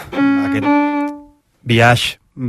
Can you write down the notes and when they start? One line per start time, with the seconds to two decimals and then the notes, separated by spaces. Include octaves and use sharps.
0.12 C#4
0.62 D4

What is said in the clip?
aquest viatge